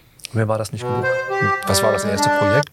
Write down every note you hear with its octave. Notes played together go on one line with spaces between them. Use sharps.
B2
C5
G4
G3
G#3
D4